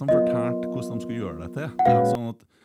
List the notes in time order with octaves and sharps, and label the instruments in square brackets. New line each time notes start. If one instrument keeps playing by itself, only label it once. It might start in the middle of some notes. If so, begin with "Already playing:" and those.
[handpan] F#3 B3 F4 A#4 [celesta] D#5
[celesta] F#5
[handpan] A#2 G#3 C#4 F#4 B4 [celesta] F5